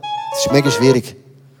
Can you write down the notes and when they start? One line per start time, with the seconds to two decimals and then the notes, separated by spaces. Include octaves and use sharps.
0.03 G#5
0.17 A5
0.32 C#5
0.49 E4
0.65 A#4
0.81 B4